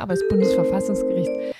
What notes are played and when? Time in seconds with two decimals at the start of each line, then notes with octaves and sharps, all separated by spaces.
0.10 G4
0.21 A4
0.30 A#4
0.40 A3 C4 D#4 C5
1.27 D5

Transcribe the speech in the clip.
Aber das Bundesverfassungsgericht